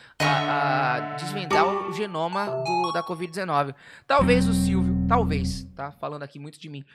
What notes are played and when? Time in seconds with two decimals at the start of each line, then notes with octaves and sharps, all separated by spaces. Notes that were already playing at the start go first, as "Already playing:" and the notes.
0.20 D3 D#5 E5 C#6
1.51 G3 F#4 A5 D6
2.33 A5
2.47 C3
2.66 G#5
2.84 C#6
4.19 E1 F#3 C4